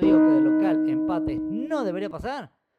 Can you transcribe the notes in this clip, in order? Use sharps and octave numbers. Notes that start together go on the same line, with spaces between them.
D#4 B4